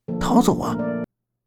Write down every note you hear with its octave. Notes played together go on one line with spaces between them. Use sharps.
D3 F3 A#3 A4
A#2 A3 A#4
D5